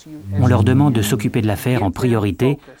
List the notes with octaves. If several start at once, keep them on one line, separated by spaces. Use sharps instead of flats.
G2
G#2